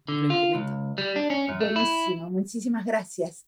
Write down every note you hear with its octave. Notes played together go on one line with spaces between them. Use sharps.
D3
F4
C#2
G3
D4
C#4
F#2
A3
E4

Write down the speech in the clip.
lo, implementa. Buenísimo, muchísimas gracias.